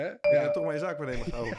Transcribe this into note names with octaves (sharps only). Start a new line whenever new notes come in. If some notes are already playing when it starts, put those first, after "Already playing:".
D5